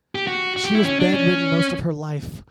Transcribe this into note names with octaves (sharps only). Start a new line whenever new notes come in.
G4
F#4
F#4
G4
E4
C#4
D4
C#4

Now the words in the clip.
She was bedridden most of her life